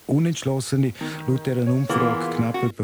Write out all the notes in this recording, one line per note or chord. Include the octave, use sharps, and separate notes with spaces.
D#3
C#5
E3 A#3 B3 F4 G#4
F#4